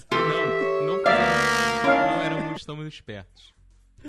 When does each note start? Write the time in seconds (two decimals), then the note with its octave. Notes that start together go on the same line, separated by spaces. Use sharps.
0.11 E3 F4 G4 A4 E5
0.60 C#5
1.06 D2 A#3 B3 D5 E5 F5
1.84 D#3 C#4 D4 E4 F5